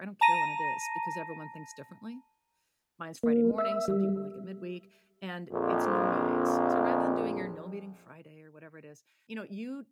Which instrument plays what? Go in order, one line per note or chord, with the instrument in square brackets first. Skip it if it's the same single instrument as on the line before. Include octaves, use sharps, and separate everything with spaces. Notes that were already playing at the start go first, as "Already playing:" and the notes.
[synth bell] A5 A#5 A#6 D#7
[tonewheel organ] A#3
E5
G3
[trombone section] A#1 F2